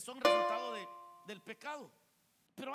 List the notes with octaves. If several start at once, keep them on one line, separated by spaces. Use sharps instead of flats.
F4 D5